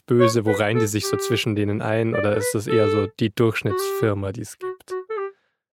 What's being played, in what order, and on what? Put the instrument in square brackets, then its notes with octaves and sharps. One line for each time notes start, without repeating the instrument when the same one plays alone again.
[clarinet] C#5
B4
A4
G4
D5
A4
B4
A4
F#4
G4
F#4
F#4
A4
G4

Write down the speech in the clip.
böse? Wo reihen die sich so zwischen denen ein? Oder ist das eher so die Durchschnittsfirma, die es gibt?